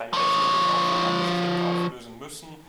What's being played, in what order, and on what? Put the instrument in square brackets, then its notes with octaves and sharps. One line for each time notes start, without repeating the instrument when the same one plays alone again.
[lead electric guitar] F3 C#5